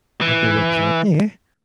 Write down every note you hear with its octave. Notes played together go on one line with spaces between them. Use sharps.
E3